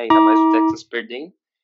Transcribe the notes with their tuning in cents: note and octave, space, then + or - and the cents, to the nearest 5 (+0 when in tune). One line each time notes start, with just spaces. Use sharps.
E4 -40 A#5 +30 D6 +0